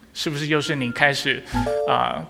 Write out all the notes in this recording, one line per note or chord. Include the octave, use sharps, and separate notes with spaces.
F6
G1 A2 B3 G#5 A5 F6
A4 D5 F5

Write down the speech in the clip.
是不是又是你开始啊？